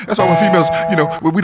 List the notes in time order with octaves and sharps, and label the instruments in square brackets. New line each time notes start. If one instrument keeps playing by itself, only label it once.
[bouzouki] E3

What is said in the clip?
that's why when females, you know, we